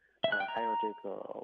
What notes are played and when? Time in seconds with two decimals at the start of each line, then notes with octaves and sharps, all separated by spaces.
0.24 E5
0.32 F#6
0.40 G5
0.48 A#5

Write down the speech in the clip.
啊，还有这个，